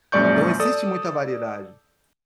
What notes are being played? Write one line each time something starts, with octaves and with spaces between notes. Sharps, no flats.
A#1 F#2 G#3 D5 C#6 G6
A4 D5 D#6